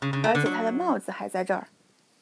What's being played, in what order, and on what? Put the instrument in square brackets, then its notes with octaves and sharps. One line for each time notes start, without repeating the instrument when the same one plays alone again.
[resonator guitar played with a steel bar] C#3
C#3
A3
D3
F#3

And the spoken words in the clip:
而且他的帽子还在这儿。